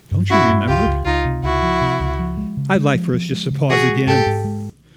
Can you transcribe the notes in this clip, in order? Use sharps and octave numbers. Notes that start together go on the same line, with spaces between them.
G2
C#4 E4 F#4
G2
C#2 F4 G4
C#2
C#2 D#4 F4
C3
C#2 E4 F#4
F3
C3
C#2
F3
G#3
C#3
G#3
F3
F3
G#3
C#3
E3 F#4 G#4
G#3
G#2 G4 A4
G#2
G#3